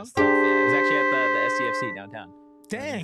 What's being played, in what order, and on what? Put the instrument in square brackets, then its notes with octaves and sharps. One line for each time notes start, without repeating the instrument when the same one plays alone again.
[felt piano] D4 G#4 [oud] G4 [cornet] C5 [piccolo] B6